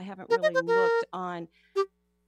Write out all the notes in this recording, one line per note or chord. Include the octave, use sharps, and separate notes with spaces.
A#4
D#5
C5
A#4
G4